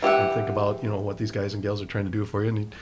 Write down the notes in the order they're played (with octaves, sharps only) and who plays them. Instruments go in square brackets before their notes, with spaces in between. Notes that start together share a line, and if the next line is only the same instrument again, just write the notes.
[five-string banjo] E3 G4 E5 F#5